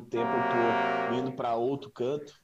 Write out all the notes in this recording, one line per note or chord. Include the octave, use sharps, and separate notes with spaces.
C3 F#3 A#3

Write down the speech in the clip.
tempo eu tô indo para outro canto,